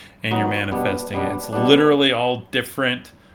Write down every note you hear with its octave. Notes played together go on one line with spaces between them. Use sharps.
D#3 F#3 B3 D#4 F#4
B2 G3 B3 D4
B2 G3 B3 D4
B2 G3 B3 D4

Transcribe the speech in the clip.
and you're manifesting it. It's literally all different